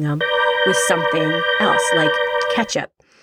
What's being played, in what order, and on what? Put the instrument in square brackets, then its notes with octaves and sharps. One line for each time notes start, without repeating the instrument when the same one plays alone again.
[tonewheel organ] B4 D5 A#5 G6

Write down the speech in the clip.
them with something else, like ketchup